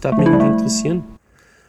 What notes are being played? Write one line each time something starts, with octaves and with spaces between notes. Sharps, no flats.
A3
F3
E4
G3
A3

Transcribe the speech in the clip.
darf mich irgendwie interessieren.